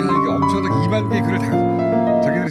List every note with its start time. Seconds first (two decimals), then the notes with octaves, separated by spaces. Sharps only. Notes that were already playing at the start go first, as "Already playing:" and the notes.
Already playing: F#2 D3 G3 D6 E6
0.09 C6
0.15 C#6
0.29 F#2
0.42 B5
0.70 A2
1.11 A#3
1.52 F3 F5
1.79 E5
1.92 A#3
2.07 D#5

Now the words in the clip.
하니까 엄청나게 2만 개 글을 다 자기들이